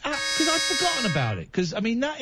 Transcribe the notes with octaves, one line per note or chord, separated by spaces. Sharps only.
D#4 C#5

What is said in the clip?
because I'd forgotten about it. Because, I mean, that